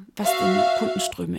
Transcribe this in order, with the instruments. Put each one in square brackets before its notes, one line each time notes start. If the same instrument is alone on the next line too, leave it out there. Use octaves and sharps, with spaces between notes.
[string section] F#4 E5 F5